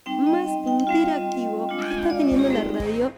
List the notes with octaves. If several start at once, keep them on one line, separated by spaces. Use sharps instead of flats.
G3 C4 D#4 G5
D#5
G5
G5
G5
G3 C4 F4 F5
D#5
G#3 D4 F4
D5
G4
G3 C4 D#4 G#4